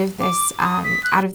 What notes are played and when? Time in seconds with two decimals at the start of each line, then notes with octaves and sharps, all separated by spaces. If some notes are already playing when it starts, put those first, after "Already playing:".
0.20 D6
0.62 D#6
0.84 B6
1.04 F#6